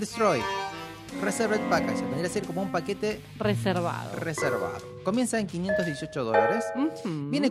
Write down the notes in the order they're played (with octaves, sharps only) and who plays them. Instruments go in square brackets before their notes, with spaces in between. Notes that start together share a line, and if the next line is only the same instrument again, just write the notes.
[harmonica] A#3
A#3
G3 A#4
G5
E3
[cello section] D#3 F#3 A#3 B3 C#4 C5
C4
[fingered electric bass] A#2
[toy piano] F#4 G4 B4
D#5
A4 A#4 C#5 E5 G#5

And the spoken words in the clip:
Destroy. Reserved Package. Vendría a ser como un paquete Reservado. reservado. Comienza en 518 dólares. Viene